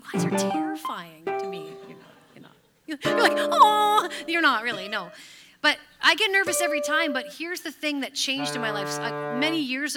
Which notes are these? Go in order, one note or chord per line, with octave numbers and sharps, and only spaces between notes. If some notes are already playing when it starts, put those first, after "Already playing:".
B2 D3 F3 G3 A#3 G4
B1 G3 G4 A4 D5 A5
D#4 G5
C6
G4 E5 G5
G#3 D4 F4 A4
D#5 E5
D5
D3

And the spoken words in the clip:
guys are terrifying to me. You know, you know. You're like, oh, you're not really, no. But I get nervous every time, but here's the thing that changed in my life. I, uh, many years